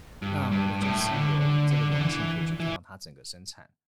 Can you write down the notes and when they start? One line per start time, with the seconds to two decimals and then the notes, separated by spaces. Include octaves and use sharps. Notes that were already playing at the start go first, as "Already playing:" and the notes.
0.22 G2
0.52 G2
0.82 A2
1.11 D3
1.41 D3
1.71 D3
1.91 D3
2.01 E3
2.60 E3